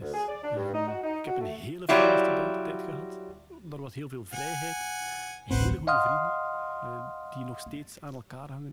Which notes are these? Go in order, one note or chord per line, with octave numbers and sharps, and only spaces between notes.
D2
G#4
D5
D4
G2
D#4
F#4
D#4
F#4
A3
F#3 G3 E4 F4
F#5 G#5
D1 A1 C4 B4 C5 F#5
D#5 F5 F#5 C6 D#6 F6